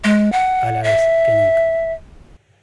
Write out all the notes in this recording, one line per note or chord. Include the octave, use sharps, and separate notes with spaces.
G#3
F#5
E5